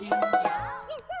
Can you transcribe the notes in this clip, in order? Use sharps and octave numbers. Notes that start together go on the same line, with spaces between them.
F#5
E5
F#5
G#5